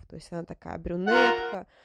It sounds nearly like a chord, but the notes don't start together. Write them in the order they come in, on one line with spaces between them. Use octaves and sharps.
F#5 F4 A#4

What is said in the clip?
То есть она такая брюнетка,